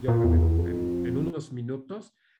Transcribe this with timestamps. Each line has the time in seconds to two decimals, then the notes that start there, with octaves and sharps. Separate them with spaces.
0.08 A#2
0.24 E2
0.42 E2
0.58 F2